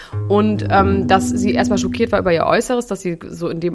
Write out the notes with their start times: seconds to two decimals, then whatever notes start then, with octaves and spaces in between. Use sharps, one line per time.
0.12 G#2
0.79 F2 B3